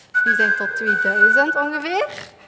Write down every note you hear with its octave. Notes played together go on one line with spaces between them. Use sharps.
F#6
G#6
G6
F#6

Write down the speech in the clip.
Die zijn tot 2000 ongeveer.